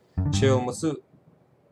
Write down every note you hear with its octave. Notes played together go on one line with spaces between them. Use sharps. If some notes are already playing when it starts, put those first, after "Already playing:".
F#2
D3
G2
A2